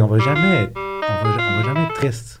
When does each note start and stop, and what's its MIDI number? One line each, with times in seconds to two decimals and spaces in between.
0.19 0.35 55
0.35 0.61 65
0.76 0.98 55
1.02 1.20 63
1.25 1.36 68
1.38 1.59 65
1.63 1.75 55
1.76 1.89 64
1.89 2.05 69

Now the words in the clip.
On va jamais être, on va, on va jamais être triste.